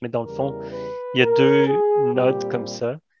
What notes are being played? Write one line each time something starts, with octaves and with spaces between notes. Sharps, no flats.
E2 C#3 E3 G3 A#4
B4
A#4
G#4
A#2 G3 C4 G4